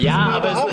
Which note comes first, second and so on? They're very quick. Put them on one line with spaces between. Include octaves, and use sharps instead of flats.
D#3 A#3 G3 F#3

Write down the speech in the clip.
Ja, wir aber aber auch